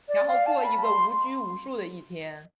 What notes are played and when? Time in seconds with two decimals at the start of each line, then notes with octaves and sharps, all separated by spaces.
0.09 D5
0.28 F5
0.46 A5
0.64 B5
0.83 C6